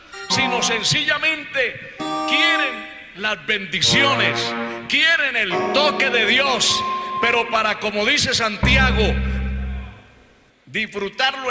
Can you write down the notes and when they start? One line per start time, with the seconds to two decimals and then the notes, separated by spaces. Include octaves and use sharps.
0.12 G4 F6 A#6
0.30 F#3 A#3 B3 G5 A#5 C6
2.00 D#4 G4
3.82 A#2
5.51 A#1 G#2 F#3
6.68 C6
8.62 C2 G#2 C3